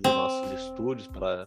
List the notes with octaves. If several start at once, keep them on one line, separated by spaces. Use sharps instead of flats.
C4